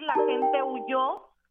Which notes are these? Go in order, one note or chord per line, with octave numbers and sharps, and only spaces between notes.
A#5
D#4 G4 A#4 D5 A5
G5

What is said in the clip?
la gente huyó.